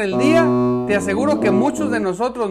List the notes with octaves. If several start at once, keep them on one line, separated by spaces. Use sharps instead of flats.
B2
F#2
G#2
A2
B2
G#2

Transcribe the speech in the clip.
el día, te aseguro que muchos de nosotros